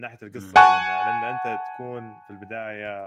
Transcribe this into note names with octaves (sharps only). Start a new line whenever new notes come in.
F#5 G#5 A5 C#6 F#6